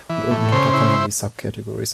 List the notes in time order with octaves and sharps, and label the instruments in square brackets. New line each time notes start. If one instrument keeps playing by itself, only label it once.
[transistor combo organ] E3
A2
C#3 C5
E4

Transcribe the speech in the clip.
und unten drunter kommen dann die Subcategories.